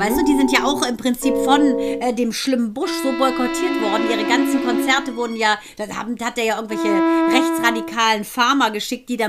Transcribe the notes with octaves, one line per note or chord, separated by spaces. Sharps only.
B3 F#4 G4 G5 A5 A#5
G#3 C#4 A#4 C5 E5 A#5
E4
C#4 F4
C#6
E4